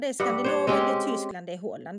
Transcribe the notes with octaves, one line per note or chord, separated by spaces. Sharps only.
G2 G3 F#5
C5 C#5
G#3 C4 C#4 G4